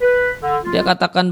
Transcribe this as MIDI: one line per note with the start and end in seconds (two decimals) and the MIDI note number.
0.01 0.31 71
0.41 0.56 50
0.64 0.87 65